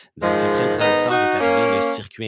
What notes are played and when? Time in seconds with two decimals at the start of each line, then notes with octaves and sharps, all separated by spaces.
0.21 G#2 D#3 F3 G#3
0.80 B3 D#4
1.10 D#4 F#4
1.39 A#3 C#4